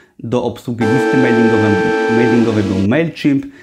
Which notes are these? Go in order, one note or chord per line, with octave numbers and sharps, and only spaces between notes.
A#3 C#4 E4 A4 G5